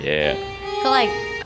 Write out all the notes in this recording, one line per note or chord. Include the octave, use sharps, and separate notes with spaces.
G4
G#4
A#4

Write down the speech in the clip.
Yeah. I feel like